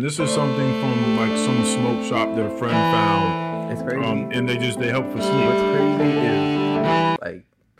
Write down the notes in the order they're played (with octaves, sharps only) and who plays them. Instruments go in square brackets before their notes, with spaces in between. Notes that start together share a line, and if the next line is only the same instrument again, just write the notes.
[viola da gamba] A3 [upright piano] C5
[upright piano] D5
C5
C5
G4
D4
C4
C4
E4
C5
[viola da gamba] E3 [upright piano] D5
[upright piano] C5
A4
A3
A3
C4
G3
A3
G3
A3
C4
D4
[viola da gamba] G3 [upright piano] A3
[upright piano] A3
D4
G4
[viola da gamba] D3 [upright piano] A4
[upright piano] A4
G4
G3
A3
[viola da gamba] E3 [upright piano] G3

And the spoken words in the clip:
This is something from like some smoke shop that a friend found, It's crazy. um, and they just they help for sleep. What's crazy is like